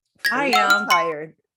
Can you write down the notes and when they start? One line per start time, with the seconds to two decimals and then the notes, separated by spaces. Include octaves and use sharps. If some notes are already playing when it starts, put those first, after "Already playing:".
0.25 G#6 A#6
0.53 F#5 E6
0.70 F6
0.90 C6 C#7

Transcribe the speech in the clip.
I am tired.